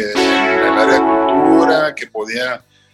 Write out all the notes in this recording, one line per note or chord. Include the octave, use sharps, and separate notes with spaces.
C#4 E4 F#4 A4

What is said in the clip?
en el área de cultura, que podía,